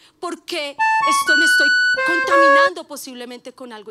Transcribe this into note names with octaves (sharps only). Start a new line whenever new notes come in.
A5
C#6
F#6
C5
C#5